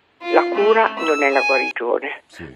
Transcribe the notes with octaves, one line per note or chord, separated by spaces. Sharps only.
F4
A3
E6
G#5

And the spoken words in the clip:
La cura non è la guarigione, sì.